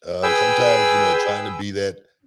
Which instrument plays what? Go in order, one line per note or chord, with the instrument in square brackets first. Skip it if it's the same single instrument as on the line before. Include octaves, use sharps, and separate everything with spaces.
[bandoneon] G#4 B4 G5 E6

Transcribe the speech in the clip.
Um, sometimes, you know, trying to be that